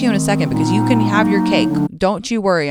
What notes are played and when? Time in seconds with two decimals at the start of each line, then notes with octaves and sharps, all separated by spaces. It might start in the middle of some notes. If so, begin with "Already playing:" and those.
Already playing: D#3 G#3 C4
0.48 A#2 G3 B3 D#4
1.07 F#3 A#3 D#4
1.66 D3 F#3 A3 D4